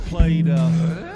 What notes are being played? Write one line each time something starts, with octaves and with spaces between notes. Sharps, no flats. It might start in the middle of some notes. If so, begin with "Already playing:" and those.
E3